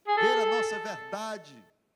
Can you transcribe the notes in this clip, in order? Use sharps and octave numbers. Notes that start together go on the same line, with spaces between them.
G#4
A4